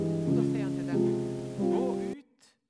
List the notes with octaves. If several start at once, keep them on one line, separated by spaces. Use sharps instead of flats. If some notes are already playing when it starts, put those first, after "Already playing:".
Already playing: G2 E3 G#3
C#3 F3 G#3
C3 F3 G#3
G3 C4 F4